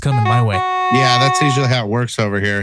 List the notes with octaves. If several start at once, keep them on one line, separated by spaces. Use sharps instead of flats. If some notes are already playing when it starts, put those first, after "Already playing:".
G#4
F#4
F#4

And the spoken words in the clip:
coming my way. Yeah, that's usually how it works over here.